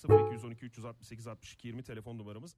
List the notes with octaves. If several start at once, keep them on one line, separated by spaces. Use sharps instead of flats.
G#2 F#4 A4 G#5